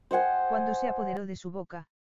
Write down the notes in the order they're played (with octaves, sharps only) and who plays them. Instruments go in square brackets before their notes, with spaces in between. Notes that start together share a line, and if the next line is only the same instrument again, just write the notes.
[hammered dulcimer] C5 D#5 F#5 G#5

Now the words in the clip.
Cuando se apoderó de su boca,